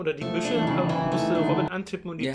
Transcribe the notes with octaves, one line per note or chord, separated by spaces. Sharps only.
F3 A3
D4
E3
D#3
C#3 E3
D#3
E3
D#3 A3
D#3 D4
D3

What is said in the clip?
oder die Büsche und musste Robin antippen und ihm ja.